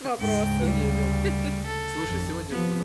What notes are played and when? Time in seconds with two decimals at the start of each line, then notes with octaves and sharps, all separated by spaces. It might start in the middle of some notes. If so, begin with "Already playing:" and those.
0.19 D2 G#2 C#3 G5
0.65 G3
1.67 A4
2.03 G#1 F2
2.51 F3 B3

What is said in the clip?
вопросы. Синяя белка. Слушай, сегодня же мы на